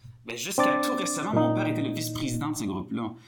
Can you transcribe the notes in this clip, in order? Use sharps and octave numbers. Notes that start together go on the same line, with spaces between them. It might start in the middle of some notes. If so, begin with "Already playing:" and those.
C4 D4 D6 A6
A#2 D#4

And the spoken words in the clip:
ben jusqu'à tout récemment, mon père était le vice-président de ce groupe-là.